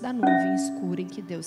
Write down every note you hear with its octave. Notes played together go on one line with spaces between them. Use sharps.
C#4 E5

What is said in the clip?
da nuvem escura em que Deus